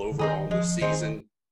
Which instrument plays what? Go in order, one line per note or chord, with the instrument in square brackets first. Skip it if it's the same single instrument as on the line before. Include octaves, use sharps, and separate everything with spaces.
[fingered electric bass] D3
[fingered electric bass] D#3 [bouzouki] C4 D#4 G#4
[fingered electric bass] F3 [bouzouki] G#3
[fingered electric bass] D#3 [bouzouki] C4 D#4 G#4